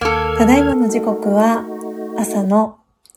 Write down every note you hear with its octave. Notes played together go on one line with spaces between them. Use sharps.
D#2 A#3 A4 F6 G#6
A3 D#4 F#4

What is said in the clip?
ただいまの時刻は、朝の、